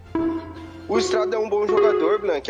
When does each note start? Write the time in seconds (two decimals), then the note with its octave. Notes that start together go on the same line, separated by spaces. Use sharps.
0.15 E4
0.95 F#4
1.69 F#4
1.77 G#4